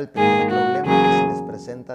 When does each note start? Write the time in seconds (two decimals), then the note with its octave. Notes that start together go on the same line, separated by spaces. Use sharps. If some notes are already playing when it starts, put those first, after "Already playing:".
0.17 G#2 D#3 A#3 G#4
0.51 F#4
0.85 E2 C#3 F#3 A#3 G#4